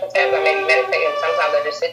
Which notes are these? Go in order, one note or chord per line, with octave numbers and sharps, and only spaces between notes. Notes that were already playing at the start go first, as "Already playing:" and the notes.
G4
D5